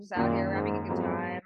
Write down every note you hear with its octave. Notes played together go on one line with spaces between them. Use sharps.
F#2 A#2 D#3 A#3
G#2
F2 G#2 F#3 B3